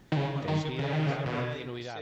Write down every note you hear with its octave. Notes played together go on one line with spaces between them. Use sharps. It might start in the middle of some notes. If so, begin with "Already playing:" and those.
D#3
C#3
D#3
C#3
D#3
C#3
B2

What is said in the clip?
Bueno, te impide siempre- dar siempre hay- continuidad.